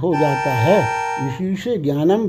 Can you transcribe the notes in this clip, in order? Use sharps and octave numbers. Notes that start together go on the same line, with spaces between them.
A#4 G5 A5